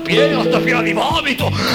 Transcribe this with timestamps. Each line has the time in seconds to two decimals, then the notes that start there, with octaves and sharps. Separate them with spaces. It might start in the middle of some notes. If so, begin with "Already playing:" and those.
Already playing: E4
0.09 E3
0.17 A4
0.31 A3
0.45 B4
0.53 E3
0.74 E4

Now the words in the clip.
piena, tutta piena di vomito.